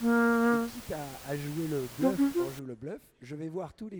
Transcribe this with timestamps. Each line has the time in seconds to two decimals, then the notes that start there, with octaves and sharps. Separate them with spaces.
0.01 A#3
2.01 C4
2.18 C#4
2.34 F4